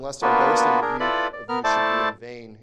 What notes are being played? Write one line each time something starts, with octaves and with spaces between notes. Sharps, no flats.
A#3 B3 D4 F4 F#4 B4
D4 G#4 A#4
E4 F4 A4 B4 D5 B5
D5
B3 A#4 F6
A3 E4 A4 C5 D5 A5